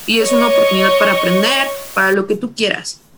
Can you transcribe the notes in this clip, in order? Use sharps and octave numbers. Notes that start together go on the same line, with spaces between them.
C#5 D#5 C#6